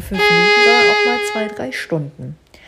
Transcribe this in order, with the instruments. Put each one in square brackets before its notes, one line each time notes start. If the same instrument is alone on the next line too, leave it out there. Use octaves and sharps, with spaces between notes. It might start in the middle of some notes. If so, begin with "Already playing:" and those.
[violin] G#4